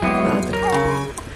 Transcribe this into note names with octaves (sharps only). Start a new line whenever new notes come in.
F#3 G#3 B3 E4
A#4
C#3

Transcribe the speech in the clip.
Padre,